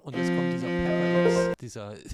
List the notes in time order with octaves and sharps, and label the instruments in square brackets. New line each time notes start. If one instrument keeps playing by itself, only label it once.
[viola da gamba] F3 [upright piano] C4
[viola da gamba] F3
[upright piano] D#5
C5
A#4
C5